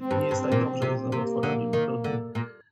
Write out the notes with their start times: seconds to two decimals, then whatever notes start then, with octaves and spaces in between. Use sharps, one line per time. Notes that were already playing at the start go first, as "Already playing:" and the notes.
Already playing: C4
0.11 G2
0.31 G2
0.52 A#2
0.82 C3
1.12 C3 A#3
1.43 D3
1.73 D#3
2.04 D3
2.35 A#2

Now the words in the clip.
nie jest tak dobrze z nowotworami. To